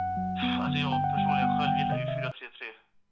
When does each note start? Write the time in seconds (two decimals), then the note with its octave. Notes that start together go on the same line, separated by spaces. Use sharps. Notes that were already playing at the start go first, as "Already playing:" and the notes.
Already playing: F#2 F#5
0.17 F#3
0.43 B3
0.67 D3
0.91 G2 G5
1.04 F#5
1.17 G3 G5
1.29 F#5
1.42 B3 F#5
1.66 D#3 G5
1.91 C3 D#5
2.08 E5